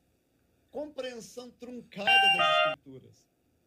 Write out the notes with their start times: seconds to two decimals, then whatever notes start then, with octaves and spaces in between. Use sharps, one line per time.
2.07 G5 F7
2.39 D#5 F5